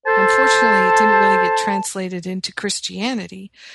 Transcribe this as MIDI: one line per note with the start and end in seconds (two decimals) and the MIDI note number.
0.07 1.83 69
0.07 1.83 72
0.07 1.83 81